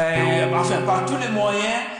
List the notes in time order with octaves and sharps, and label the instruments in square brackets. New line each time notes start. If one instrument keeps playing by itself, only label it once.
[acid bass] C3 [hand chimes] F#4 G#5 C#7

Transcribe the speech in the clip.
enfin, par tous les moyens